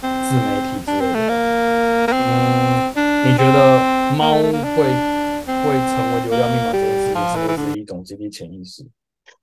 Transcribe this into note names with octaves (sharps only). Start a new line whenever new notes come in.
C4
D4
C4
A3
A#3
A#3
C4
D4
C4
A#3
A3
A3
A#3
D4
C4
A#3
G3
F3
E3
E3
D3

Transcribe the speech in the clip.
自媒体之类的吧。嗯，你觉得猫会会成为流量密码这件事情，是不是一种集体潜意识？